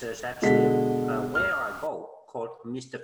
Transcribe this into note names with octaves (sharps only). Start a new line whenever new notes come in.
B2 D3 G#3 B6
F6